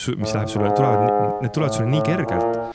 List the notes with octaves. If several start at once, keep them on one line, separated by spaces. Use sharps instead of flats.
A2
G#2
A2
A2
A#2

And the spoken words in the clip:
mis läheb sulle, tulevad, need tulevad sulle nii kergelt,